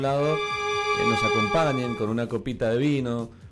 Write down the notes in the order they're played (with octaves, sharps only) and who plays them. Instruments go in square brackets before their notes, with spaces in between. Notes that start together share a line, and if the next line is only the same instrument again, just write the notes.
[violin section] G#4 D6